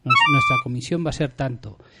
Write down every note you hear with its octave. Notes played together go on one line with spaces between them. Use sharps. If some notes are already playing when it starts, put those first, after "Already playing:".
E6
C#6
A#5
D6